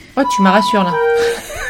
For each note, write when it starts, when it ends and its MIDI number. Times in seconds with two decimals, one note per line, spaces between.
0.24 1.02 83
0.92 1.31 70
0.92 1.31 79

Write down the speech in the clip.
Oh, tu me rassures là.